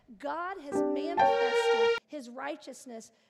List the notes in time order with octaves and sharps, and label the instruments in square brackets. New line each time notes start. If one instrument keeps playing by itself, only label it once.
[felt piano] D4 G4
[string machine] A#4 [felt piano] C#5 G5 A5